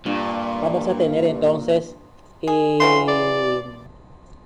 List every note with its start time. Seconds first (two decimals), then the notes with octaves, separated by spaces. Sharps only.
0.06 G2 A#2
2.48 G#4
2.80 C#3 E3 F#3 C6
3.08 D5